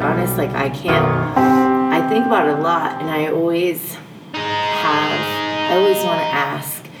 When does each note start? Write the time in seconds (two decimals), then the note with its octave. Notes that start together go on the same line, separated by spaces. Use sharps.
0.01 B1 G3
0.88 B1 F#2 D#3 A#3 F4 C#5
1.36 C4 G4
4.34 D#4 G#4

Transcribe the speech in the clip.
honest, like I can't. I think about it a lot, and I always have. I always want to ask